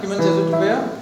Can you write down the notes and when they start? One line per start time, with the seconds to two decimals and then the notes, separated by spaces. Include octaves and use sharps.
0.18 E3
0.52 E4